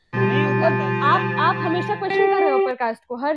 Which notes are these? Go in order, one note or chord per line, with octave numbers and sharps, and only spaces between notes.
B2 F3 G3 G4
G4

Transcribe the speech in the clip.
नहीं हो मतलब पाता आप आप हमेशा क्वेश्चन कर रहे हो अपर कास्ट को हर